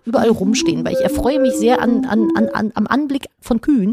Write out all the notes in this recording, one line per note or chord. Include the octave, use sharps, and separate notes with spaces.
A#3
C4
E4
B3
C5
D4
C5
D#4
B4
C4
E4
C#5